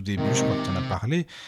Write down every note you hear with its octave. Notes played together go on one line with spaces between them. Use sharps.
G#2 C3 D#3
G2
G#2
A#2
C3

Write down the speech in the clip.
début, je crois que tu en as parlé.